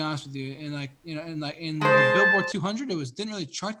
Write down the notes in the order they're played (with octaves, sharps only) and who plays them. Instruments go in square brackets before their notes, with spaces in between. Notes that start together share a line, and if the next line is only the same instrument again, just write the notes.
[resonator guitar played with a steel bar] G#3 C5 [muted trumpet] A5